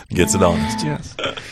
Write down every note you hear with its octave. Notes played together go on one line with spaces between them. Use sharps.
A3
A3
B3